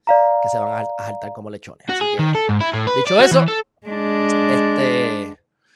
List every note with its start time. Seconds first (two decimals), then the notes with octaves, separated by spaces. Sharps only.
0.07 D5 F5 A#5
1.89 F#4
2.01 G#4
2.19 D#3
2.35 A4
2.49 G#2
2.60 E4
2.73 A2
2.87 B4
3.07 D5
3.19 F#4
3.31 E3
3.48 A4
3.87 G#3 D4